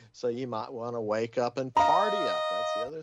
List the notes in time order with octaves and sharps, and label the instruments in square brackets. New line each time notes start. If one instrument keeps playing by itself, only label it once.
[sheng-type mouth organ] D#5 [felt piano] F5 A#5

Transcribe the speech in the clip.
So you might want to wake up and party up. That's the other